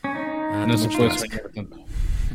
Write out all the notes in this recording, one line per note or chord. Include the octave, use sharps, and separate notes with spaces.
C#4
D#4
F4